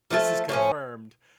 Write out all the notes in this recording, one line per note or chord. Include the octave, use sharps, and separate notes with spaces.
F3 A3 D4 A4
A2 F3 A3 C#4